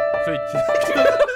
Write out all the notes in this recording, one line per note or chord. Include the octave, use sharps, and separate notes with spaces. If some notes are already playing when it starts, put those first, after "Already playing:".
Already playing: D5 E5
D5
E5
D5
D5
E5